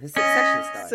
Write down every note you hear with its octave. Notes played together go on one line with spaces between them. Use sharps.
C#4 D#5